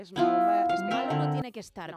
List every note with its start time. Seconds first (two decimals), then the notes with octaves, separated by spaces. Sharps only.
0.16 B3 E4 F4
0.69 F5
0.91 C4 A#4 E5
1.10 D3